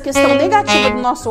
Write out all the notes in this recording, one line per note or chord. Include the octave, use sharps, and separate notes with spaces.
C#4
G#3